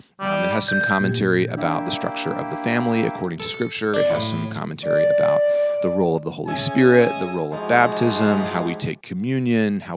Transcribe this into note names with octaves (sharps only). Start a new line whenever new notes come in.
G3
D5 G6
A#2 G4 G#6
A#3 D4 E4 G4 E5
A4
D4
A2
D5
C#4 G#4 D#5 E5 G#5
F3 G#3 D#4 E4 F#4 G4